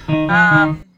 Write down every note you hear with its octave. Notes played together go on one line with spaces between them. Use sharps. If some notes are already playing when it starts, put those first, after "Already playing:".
D#3 D#4
F3 F4
D#3 D#4